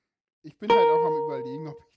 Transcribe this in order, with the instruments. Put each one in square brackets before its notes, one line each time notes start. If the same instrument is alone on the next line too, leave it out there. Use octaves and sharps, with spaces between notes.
[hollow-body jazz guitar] A#4